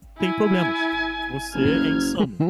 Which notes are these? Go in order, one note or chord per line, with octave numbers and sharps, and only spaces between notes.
E4 G#5
F#1 F6 G#6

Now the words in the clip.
tem problemas. Você é insano.